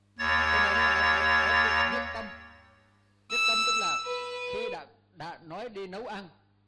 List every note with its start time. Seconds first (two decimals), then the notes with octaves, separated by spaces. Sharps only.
0.19 D#2 C#5 A6
3.31 E6
4.05 B4